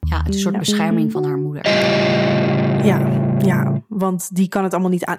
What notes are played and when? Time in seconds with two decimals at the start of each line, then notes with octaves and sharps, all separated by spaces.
0.03 D#2
0.29 G3
0.68 G#3
0.91 A3
1.15 F#4
1.66 A2 C#3 G3 F4 G4 D#5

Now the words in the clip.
Ja, het is een soort Ja. bescherming van haar moeder. Ja, ja, want die kan het allemaal niet aan.